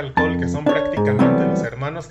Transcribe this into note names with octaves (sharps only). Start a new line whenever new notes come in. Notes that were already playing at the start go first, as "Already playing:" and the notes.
F2 A5
D4 C#5
G#2
E3 F#3 G3 A3 B3 C4